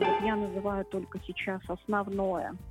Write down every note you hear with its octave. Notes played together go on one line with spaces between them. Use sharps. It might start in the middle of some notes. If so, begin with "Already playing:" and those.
G#4 G5 A5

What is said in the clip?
Вот я называю только сейчас основное.